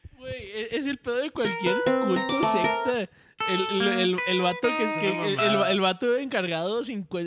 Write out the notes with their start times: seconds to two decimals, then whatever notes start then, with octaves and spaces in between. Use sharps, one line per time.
1.45 A#4
1.66 B4
1.86 C4
2.16 A#5
2.29 D6
2.43 A3
2.64 A#4
3.40 A4
3.80 A#3
4.18 B4
4.64 D#4
5.39 E5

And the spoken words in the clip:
Güey, e- es el pedo de cualquier culto, secta. El, el, el, el vato que es, Es que el, el- mamada. el vato encargado se,